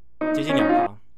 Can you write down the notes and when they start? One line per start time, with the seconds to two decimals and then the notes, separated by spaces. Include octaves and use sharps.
0.21 D#4
0.49 C#4
0.59 D#4
0.69 F4